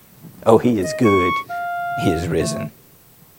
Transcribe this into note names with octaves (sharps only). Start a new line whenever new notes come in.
D#5
C#6
F5
A3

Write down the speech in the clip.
Oh, he is good. He is risen.